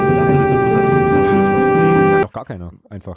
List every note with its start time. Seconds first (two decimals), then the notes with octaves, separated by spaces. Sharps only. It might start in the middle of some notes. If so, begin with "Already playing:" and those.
Already playing: F#1 B2 A3 G4
0.08 E2
0.29 F#1
0.50 B2
0.70 A3
0.91 E2
1.12 G2
1.32 G3
1.54 C4
1.75 E3
1.95 G2